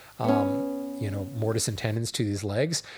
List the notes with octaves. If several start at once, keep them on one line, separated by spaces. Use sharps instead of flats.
B3 C#4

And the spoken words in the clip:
Um, you know, mortise and tenons to these legs,